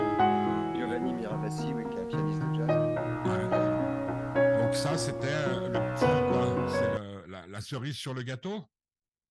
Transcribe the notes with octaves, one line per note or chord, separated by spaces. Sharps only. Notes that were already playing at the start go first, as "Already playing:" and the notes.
Already playing: D#4 E4 G#4
G#2 F#4 F#5
E3
E3
F#3
D#3
A#3
A#3
D#3
D#3
A#2 D#4 D#5
B1
F#3
B1 D#4 D#5
C#4
B1
B1 C#4 C#5
B1
A#2
A#2
F#3
B1
F#1 B3 B4
F#3
F#1
C#5